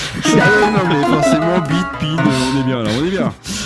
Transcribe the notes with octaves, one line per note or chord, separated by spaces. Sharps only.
D#4
B3
G#5
F2
F4
E5
G#3
C#4
B2
C3